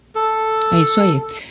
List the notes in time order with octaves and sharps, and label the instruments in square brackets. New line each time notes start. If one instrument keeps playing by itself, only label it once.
[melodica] A4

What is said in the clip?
É isso aí.